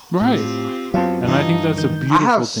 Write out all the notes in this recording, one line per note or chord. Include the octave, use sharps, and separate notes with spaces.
A2 C4 F4 G4
F#2 F#3 B3 C4 F4 F5 A5
G2 E3 D#4
D#3 G6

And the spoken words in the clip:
Right. And I think that's a beautiful I have thing.